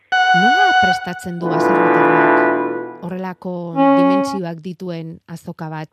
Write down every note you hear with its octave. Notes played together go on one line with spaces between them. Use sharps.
F#5
B2 E3 A3 D4 F4 B4
C#4